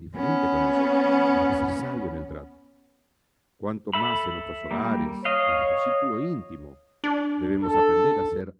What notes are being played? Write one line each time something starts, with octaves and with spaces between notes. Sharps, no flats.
B3 C#4
A4 E5 B5
G3 A#3
C#5 D#5 F5
D4
A4